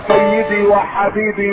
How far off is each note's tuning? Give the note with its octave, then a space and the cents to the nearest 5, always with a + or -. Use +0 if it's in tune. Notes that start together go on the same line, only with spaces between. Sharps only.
A4 +0 D5 +0